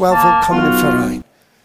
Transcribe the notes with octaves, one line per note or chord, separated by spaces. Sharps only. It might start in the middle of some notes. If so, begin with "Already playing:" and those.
A#3 A5
B1 F4 F#4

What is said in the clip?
Well, willkommen im Verein.